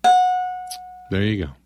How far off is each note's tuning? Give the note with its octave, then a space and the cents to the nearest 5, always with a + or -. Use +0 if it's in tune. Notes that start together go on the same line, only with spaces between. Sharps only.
F#5 -20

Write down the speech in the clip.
There you go.